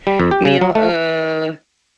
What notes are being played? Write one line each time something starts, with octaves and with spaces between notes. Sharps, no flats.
G3
F2
G4
C#3
F#3
A3